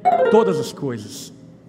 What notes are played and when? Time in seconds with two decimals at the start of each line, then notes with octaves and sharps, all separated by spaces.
0.05 F#5
0.12 F5
0.18 C5
0.25 A#4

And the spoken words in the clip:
todas as coisas.